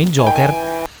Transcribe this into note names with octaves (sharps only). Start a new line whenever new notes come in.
D#3 G#5
G5
G#5
E3